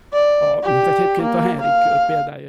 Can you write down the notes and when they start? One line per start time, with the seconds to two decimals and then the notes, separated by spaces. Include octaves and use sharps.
0.13 D5
0.63 G4
1.22 A#3
1.62 F5